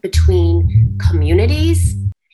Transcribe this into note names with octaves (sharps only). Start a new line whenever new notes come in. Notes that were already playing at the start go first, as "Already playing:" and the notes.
E2
F2
G2
A2
G2
F2
F2
F2
G2